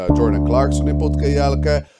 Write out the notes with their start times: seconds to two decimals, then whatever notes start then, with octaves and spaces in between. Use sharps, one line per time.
0.09 D2 D4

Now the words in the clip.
Jordan Clarksonin putken jälkeen.